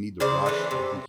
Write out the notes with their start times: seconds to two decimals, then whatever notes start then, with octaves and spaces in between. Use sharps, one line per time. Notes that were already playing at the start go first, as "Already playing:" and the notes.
0.20 C#3 C5 D5
0.46 E3 A3 D4
0.71 C3